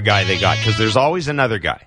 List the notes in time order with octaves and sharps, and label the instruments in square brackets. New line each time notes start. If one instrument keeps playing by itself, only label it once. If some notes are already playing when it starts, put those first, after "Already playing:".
Already playing: [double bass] G#2
[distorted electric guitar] C#4
[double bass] A2 [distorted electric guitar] C#4
[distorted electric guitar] E4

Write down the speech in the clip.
guy they got? Because there's always another guy.